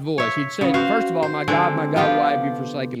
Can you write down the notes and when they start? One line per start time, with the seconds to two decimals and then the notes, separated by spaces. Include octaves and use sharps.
0.18 C#5 E5
0.61 C#3 B3
0.74 F#4 C5 F5
1.23 C5
1.48 D3 G#3 C4
1.96 F3 B3 F4 G4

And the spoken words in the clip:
voice. He'd said, First of all, My God, my God, why have you forsaken